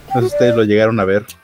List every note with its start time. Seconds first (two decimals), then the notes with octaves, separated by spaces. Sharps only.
0.10 G5
0.21 F#4
0.31 D5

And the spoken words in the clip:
No sé si ustedes lo llegaron a ver.